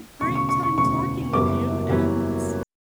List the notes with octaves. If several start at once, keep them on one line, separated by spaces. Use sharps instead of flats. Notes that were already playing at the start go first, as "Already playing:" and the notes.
E1 D2 C#3 C#6
C#6
C#6
C#6
E1 D2 C#3 C#6
F#1 F#2 E3 G3 B3 D6
F#1 F#2 E3 G3 B3